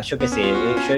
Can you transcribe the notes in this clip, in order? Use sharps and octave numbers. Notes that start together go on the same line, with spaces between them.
B3
C#4
F4
F#4
F4
C#4